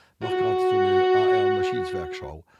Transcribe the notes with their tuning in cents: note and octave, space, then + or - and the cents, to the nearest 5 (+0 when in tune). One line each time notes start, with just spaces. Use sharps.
F#4 +0